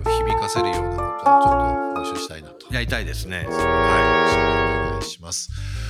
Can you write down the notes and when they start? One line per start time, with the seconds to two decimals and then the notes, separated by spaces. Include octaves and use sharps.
0.06 A4
0.30 A4
0.56 F4
0.98 D5
1.26 C#4
1.51 C#5
1.96 D#6
3.45 E2 G4 A#4 C#5